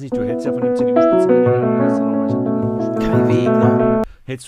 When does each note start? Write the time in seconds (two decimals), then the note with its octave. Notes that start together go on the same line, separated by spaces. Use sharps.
0.12 B3
0.29 E4
0.46 B3
0.62 B3
0.79 B3
0.96 E4
1.12 F#3
1.29 B3
1.46 B2
1.62 A3
1.80 C#4
1.96 A3
2.13 C#4
2.29 B2
2.46 A3
2.62 B2
2.79 E4
2.96 A3
3.13 B2
3.29 B2
3.46 A3
3.63 B2
3.79 A3